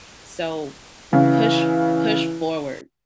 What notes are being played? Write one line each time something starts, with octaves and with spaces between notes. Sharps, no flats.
C#3 E3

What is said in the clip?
So push, push forward,